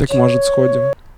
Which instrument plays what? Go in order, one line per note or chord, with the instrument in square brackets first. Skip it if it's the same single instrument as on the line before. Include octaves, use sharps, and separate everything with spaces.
[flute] C#5